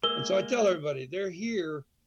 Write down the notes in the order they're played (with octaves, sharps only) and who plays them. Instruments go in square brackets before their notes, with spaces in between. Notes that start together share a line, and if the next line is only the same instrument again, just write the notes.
[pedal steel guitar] G#3 A#3 [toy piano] A#4 E6 [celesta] G7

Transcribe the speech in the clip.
And so I tell everybody, they're here,